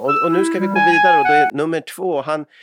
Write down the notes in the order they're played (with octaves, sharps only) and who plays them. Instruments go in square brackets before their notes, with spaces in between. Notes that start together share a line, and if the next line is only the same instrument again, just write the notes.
[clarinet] E6
E4
G3
G#5
G#5
F#5